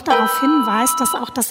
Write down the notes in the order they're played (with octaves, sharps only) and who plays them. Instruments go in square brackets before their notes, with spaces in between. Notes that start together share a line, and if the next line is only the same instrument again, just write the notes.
[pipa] A#4 B4 G5 [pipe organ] B5 E6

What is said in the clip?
darauf hinweist, dass auch das